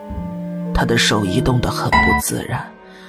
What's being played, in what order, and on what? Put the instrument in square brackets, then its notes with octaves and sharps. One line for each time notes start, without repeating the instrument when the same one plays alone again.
[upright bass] F3
[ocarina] A#4
[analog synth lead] D#3 [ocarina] F4
[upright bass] D2 [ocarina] F#5 [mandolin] B5